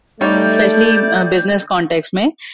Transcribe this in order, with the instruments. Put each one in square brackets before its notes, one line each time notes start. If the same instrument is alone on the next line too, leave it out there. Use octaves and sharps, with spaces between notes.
[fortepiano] G3 D#4 C#5 [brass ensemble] A3 [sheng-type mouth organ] D5 [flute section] G6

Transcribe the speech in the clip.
स्पेशली बिज़नेस कॉन्टेक्स्ट में